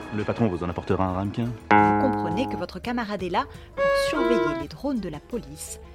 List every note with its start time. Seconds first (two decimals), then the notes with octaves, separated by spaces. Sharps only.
1.71 G#2
3.79 C#5
4.16 E4 F4 A#4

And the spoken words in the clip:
Le patron vous en apportera un ramequin? Vous comprenez que votre camarade est là pour surveiller les drones de la police,